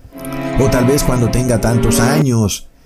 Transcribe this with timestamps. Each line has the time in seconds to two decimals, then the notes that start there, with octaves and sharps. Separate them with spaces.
0.13 C#3 F3 C4 E4
1.54 C#3 G3 A#3 C#4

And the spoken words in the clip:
O tal vez cuando tenga tantos años